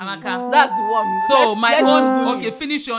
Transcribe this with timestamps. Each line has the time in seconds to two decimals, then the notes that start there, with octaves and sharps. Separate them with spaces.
0.24 B3
0.71 A5
1.79 C4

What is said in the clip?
Amaka. That's the one. So Let's- my let's own Google okay, it. finish your.